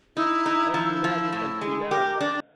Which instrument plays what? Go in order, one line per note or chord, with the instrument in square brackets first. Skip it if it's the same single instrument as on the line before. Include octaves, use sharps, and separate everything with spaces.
[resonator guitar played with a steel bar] D#4 [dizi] E4
[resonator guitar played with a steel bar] D#4
[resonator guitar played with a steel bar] F3 [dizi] E4
[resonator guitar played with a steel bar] F3
A2
G#3
[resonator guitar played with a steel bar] G4 [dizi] A#4
[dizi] D#5
[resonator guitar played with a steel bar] D4 [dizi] D5